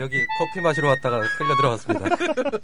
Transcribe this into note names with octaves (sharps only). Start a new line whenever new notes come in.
B6
A5
A#6
A#6
E6
G#6
C#6